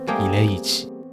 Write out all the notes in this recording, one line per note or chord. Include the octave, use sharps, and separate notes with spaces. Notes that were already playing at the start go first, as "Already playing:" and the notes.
G3 A3 A#3 G4 G#4